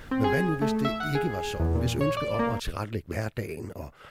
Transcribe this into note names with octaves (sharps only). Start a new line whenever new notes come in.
C4
G#4
A3
E5
F#5
G#4
E2
A#2
C#5
D5
A#3